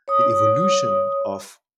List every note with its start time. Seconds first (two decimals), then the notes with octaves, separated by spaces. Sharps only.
0.08 C#5 D#6